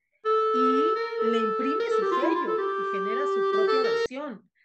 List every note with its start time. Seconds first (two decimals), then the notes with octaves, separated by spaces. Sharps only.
0.25 A4
0.72 A4
0.96 A#4
1.19 A4
1.80 A#4
1.91 A4
2.02 G4
2.11 F4
2.23 E4
2.35 F4
2.47 A4
2.58 G4
3.52 G4
3.68 A4
3.84 A#4